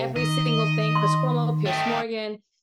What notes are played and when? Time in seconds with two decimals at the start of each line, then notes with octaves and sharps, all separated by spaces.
0.16 D#3 D#5
0.95 C6
1.66 D#3 A3 G5